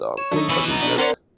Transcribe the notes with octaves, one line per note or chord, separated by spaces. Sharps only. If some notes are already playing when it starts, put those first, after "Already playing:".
C#5 E7
D#3 F#3 A3 D4 D#4
B2 E3 B3 C#4 B4 C#6 E6
D#4
D4
C4 C#4 A#4 D5 F#5 A#5 C6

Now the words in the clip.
a, az ügynök